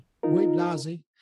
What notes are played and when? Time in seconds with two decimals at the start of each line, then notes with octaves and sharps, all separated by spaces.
0.23 D#4 F4 A#4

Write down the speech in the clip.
Oui, blasé.